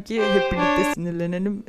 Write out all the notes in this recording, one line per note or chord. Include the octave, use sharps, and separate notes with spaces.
G4 C5
D4 C#5